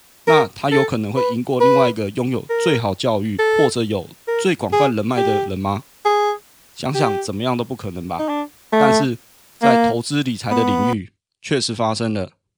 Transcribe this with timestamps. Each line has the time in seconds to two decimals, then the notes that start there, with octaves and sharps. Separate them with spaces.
0.27 A#4
0.72 A4
1.16 B4
1.61 B4
2.50 A#4
3.39 A4
4.28 A#4
4.73 G#4
5.17 G4
6.05 G#4
6.95 G4
8.19 D#4
8.29 D4
8.73 A3
9.62 A#3
10.51 B3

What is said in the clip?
那他有可能会赢过另外一个拥有最好教育或者有最广泛人脉的人吗？想想怎么样都不可能吧。但是在投资理财的领域，确实发生了。